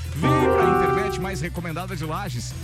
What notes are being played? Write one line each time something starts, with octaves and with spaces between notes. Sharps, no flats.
C3 D4 D#4 G4
F#4 G4 A#4 C5
E2 F#4 E6